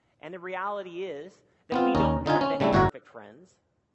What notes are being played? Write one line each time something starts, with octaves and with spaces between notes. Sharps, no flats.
B3 C4 F4
D#2 C#4 A#4 D#5
D3 D#4 F4 G#5
C#4
C#3 G3 A3 D4 E4
G1 A2 F#4 C#5 E5 A#5